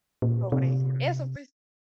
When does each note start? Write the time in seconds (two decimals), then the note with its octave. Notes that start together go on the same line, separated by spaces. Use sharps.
0.22 A#2
0.52 C3